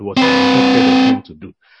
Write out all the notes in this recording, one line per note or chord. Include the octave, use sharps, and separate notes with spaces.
C4 B4